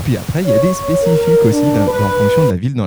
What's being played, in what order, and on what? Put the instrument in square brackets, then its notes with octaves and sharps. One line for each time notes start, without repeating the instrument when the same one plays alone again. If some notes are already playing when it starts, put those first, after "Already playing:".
[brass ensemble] C#5
A#4
D4
B4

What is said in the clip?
Et puis après, il y a des spécifiques aussi en fonction de la ville dans